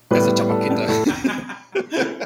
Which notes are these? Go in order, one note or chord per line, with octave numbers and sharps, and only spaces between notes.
A2 G3 B3 B4
A4
A2 A4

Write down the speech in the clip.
esa chamaquita.